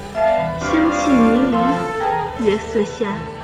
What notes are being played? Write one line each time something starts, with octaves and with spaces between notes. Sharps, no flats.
B3 E5 F5 A5
G3 C4 D4 F4 C#5 F5
F3 C4 A4 F5 C6
G#4 A#4 G5 A5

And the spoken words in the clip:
香气迷离，月色下